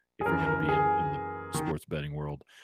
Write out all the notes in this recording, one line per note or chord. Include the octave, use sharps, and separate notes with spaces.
G#4
F#2 E3 A#4
A#4
G#4
D#3